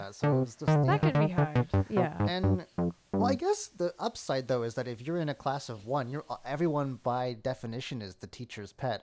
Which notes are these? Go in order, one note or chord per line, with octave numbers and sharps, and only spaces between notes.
D3
C3
D#3
D3
C3
D3
D#3
D3
D#3
D3
B2
G2
B2
G#2
G2
F2
G2